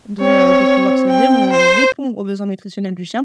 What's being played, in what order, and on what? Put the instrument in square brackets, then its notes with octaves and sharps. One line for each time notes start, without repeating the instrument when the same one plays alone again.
[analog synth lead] C4 [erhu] C#5
[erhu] G5
C5